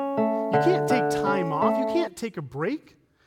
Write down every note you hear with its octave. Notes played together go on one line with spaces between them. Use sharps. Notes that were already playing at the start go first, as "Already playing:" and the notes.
Already playing: C#4
A3
D3
D3
C#4
A3